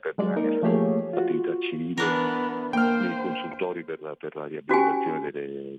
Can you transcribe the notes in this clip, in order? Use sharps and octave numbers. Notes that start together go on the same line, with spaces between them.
F#3 G#3 D5
A#3 D#4 A#4
F3 A3 A#3 G4 G#4 C#5
F4 F#4
E3 B3 D4 A#4
A#3 C5 G5 F6
C#4 F#4 G4 G#5